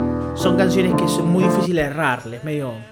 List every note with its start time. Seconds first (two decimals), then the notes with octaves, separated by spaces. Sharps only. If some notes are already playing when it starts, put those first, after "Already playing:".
Already playing: E2 B2 B3 D4
0.40 E2 B2 B3 D4
0.90 D3 F3 A3
1.40 D3 F3 A3